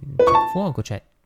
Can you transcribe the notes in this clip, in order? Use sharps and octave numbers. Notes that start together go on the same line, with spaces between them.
B4
C#6
A5